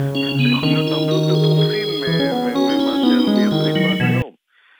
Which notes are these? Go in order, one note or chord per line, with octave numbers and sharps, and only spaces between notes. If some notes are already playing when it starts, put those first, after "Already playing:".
Already playing: C#3
C#4
B3
D#3 C#4
E4
F#4
F#4
G#4
G#4
E3
C#4
B3
C#4 F#4
D#4
E4
C#4
B3 D#4
D#4
G#3
F#4
D#3 E4
F#3
B2 E3